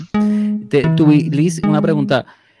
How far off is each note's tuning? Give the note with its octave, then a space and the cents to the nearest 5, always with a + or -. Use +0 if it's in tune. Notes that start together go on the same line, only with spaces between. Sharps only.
G#3 +15
E3 -35
G#3 -25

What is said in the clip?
Liz, una pregunta.